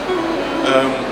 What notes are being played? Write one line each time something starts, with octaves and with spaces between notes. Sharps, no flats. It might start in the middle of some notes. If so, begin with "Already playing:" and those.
F#4
E4
C#4
E4
F#4